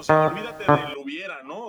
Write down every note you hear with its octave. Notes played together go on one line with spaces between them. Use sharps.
D#3
D3